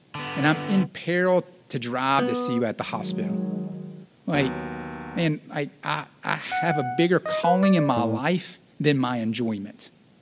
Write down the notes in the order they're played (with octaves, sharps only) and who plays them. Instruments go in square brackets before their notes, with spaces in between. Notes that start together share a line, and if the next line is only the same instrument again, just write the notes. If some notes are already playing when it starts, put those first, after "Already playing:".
[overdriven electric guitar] D3 B3
[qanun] B3
[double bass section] D#3 F#3 G#3
[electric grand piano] D#2 F#3 B3
[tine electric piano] F#5
D#5
B4
D5
A2